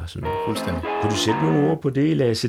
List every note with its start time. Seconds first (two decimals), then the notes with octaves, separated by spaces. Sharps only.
0.23 E2 A#4
0.55 E3 A3 C4
0.83 E4 G#4 D#5 G#5
1.11 D3 E3 D4 F4
1.29 C#2 G3 A3 B3 E4 A#5
1.50 F#3 B3